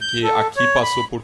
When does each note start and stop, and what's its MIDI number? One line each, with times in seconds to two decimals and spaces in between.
0.01 0.19 91
0.24 0.47 69
0.56 0.78 73
0.82 1.04 83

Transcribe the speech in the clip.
que aqui passou por